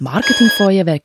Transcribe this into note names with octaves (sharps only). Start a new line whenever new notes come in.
G#6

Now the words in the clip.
Marketingfeuerwerk